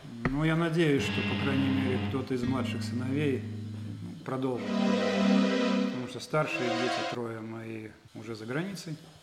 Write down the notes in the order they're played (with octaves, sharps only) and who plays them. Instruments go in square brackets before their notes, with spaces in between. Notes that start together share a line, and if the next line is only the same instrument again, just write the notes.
[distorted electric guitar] G2 G#3
[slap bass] G#2 A#3
[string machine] G3 A#3 C4 B4 D#5 E5
E4 C5 C#5 D#5 F5 F#5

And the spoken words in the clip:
Ну, я надеюсь, что, по крайней мере, кто-то из младших сыновей ну, продолжит это дело. Потому что старшие дети, трое мои, уже за границей.